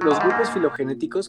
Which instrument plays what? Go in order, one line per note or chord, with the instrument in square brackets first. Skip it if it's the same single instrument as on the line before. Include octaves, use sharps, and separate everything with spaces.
[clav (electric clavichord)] F#3
G#2
G3
A#3